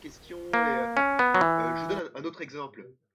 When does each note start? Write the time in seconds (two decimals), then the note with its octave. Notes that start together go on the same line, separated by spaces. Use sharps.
0.53 A#3
0.97 C#4
1.19 B3
1.34 F#3
1.41 E3